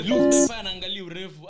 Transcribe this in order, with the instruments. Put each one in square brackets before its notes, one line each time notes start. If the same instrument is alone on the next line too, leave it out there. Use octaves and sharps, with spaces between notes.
[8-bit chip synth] D5
F4
C#4